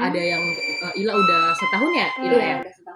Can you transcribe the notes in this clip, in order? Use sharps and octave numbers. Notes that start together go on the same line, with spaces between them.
D7
E6
C6
C4